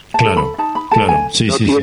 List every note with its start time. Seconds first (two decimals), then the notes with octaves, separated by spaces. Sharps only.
0.14 A5
0.25 A4
0.37 B5
0.58 D#4 A5
0.75 B5
0.91 A4 A5
1.09 G#5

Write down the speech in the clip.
claro, claro, sí, no sí, sí.